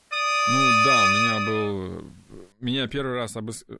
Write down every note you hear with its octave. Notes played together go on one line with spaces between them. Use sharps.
D5 D#6